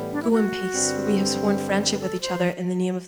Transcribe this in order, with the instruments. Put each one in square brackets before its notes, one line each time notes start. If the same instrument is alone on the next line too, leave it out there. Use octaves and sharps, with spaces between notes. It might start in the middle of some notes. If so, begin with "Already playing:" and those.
Already playing: [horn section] A2 E3 G3 B3
[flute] D4
E4
F#4
[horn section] G2 D3 G3 C4
[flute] B4
A4
C5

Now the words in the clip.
Go in peace, for we have sworn friendship with each other in the name of